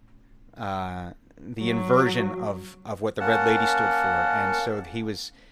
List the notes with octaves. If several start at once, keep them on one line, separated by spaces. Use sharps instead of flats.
F#3
A#3 C#4 F#5 A5